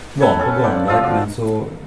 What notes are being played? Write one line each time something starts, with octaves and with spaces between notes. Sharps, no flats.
A4 B4 C#5
C#4 A4 F#5 A5
C5 D5 F5 F#5
F3 F4 E6
F#4 D5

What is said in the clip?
var han på gården der mens, hun,